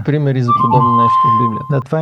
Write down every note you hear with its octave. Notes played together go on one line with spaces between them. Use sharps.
D6
C6
A5
C6